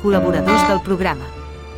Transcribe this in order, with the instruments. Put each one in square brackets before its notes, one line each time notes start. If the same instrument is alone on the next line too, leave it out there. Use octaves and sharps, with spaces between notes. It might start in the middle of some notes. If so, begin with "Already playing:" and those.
[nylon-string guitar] F#2
[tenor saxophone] D4 [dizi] A5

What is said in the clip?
col·laboradors del programa.